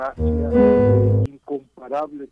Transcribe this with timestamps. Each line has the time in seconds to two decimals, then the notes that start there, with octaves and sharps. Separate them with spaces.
0.18 D#2
0.52 G#3 B3
0.81 G#1